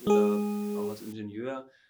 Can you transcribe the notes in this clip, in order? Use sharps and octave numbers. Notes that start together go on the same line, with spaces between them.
G#3 G#4